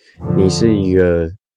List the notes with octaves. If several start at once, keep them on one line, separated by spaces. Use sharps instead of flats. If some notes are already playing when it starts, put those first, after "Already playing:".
F2 D3 F3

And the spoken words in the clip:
你是一个